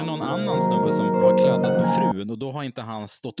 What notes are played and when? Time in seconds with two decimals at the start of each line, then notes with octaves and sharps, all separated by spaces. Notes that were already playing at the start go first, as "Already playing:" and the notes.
Already playing: A#3 D#4 G#4
0.22 C3 F4
0.46 A#4
0.52 D#3 F#3 A#3 G#4
0.82 D#3 A#4
1.13 A#3 C5
1.43 C#3 D#5
1.63 F#5
1.73 F3 A#3
1.80 G#5 A#5